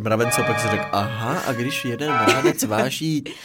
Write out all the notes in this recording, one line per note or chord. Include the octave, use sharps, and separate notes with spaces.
D3 D#5 G#5 D6
C#5
A4 E5 F#5 G5 B5 E6